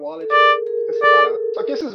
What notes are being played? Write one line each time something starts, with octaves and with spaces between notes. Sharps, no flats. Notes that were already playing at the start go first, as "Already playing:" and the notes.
A4
G#4 A#4 D5
G#4 A#4
A4
G#4 A#4 D5